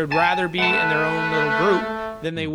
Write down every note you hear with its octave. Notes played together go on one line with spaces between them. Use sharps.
G#5 A5
A3 B4 F#5 A5
A3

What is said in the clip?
they'd rather be in their own little group than they mm-hmm.